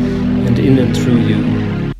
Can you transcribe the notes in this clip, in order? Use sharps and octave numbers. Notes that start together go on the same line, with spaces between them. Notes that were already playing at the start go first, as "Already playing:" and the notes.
Already playing: E2 B2 G3 B3
G#2 D#3 G#3 B3
C#3 F3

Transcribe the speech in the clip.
and in and through you